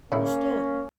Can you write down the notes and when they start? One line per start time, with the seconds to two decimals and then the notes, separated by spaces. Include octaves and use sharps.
0.12 C#3 A#3 C#4 E4